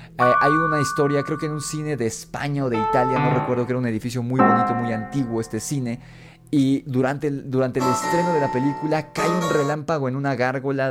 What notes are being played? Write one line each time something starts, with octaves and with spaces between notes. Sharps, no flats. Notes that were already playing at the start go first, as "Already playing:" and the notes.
C#6 D6 F#6
A4
D3
G#1
G#2 C4 F#4 E6
F#3 D4 E4 C5
B1 D4 A#5 C6
F#3 G#3 D4 D#4 G#4
A#4 C#5 F5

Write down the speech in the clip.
eh, hay una historia, creo que en un cine de España o de Italia, no recuerdo que era un edificio muy bonito, muy antiguo este cine. Y durante el, durante el estreno de la película cae un relámpago en una gárgola